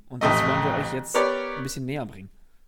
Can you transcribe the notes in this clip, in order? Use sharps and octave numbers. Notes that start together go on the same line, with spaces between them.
A1 F2 A3 D#5
B3 G4 A#4 C#5 D5